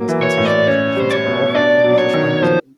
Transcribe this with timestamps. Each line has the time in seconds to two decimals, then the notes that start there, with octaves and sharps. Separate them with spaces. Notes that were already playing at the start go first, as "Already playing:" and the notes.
Already playing: F#3 A#3
0.08 E3
0.23 C#5
0.37 A2
0.45 D5
0.67 C#4 C#5
0.96 G3 C5
1.11 C#5
1.26 B2
1.55 D4 D5
1.84 F#3
1.98 C#5
2.14 D#3
2.42 F3 C5